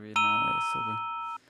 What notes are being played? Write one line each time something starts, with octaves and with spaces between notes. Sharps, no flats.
A#5 E6 D#7 G7